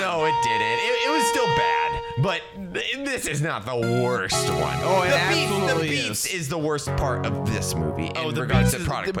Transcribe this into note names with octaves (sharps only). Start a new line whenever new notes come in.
A#4 A#5
F#3 F5
C3 E3 F#4 G#4 E5
G2 D3
F#2 C#3
B1 B4 G5